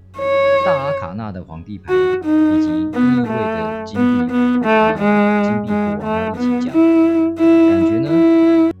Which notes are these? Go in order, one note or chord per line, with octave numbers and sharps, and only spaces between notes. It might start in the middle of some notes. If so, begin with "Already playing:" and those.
C#5
F#4
D#4
B3
A3
B3
B3
A3
G#3
G#3
A3
B3
E4
E4
E4